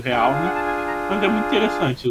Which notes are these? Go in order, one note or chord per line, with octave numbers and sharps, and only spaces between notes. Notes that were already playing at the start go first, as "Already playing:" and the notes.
D4 F4 G#4 G5
F5
F5
F#5
A5
G#5
G#5
A#5